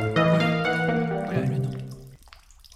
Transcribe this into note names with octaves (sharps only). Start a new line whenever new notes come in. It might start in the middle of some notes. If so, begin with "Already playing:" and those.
Already playing: A2 F5
E3 D#5
A#3 F5
E3 F#5
A#3
G3
C3